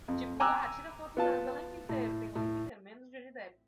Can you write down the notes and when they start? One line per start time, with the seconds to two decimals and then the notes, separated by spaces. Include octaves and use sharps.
0.08 F2
0.40 G5 G#5 A#5 D6 E6 F#6
1.17 B3 F4 A5
1.89 A2
2.35 A2